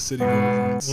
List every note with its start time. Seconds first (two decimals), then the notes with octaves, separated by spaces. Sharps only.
0.21 G#2 B2 B3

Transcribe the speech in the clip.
City Girl joints.